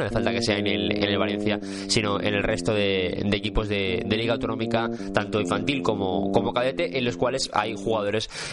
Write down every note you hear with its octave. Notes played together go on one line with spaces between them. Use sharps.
A#2
G#2
G2
F2
G2
A#2
C3
A#2
G2
F2
F2
G2
F2
G2